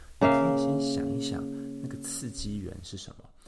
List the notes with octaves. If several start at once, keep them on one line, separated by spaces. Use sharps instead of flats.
C#3 A#3 E5 F5